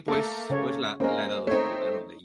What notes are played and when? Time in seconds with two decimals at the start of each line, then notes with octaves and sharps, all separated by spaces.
0.08 A3 A#3 A4
0.50 C#3 C#5
1.00 G#3 A#3 C4 C#4 A#4
1.47 A3 C4 D#4 C#5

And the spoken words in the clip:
pues, pues la, la edad oscura, donde